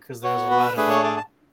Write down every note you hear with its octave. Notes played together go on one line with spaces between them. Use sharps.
B3 F#4 C#5
B4
A3 D4 G#4 B4
C#5
D5
A5